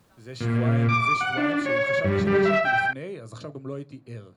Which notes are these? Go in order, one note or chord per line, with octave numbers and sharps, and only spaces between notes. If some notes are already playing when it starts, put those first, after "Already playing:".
A#2
D6
F#5
D4
C#5
G2
G3
E5
G5